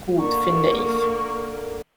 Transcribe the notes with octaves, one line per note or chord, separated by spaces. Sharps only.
D3 A#3 A#4 C#6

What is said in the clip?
gut, finde ich.